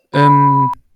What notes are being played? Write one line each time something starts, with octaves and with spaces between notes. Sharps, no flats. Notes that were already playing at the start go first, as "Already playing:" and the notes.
B5